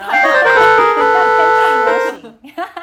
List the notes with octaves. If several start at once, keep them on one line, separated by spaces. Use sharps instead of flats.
F5 G5
C#5 D#5
C5 D5
A#4 C5
A4 B4
G#4 A#4
A4 B4
A#4 C5